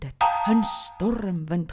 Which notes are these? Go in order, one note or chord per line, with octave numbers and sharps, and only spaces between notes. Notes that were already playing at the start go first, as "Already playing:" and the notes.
F5 G5 A5 A#5 D#6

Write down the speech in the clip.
dit 'n stormwind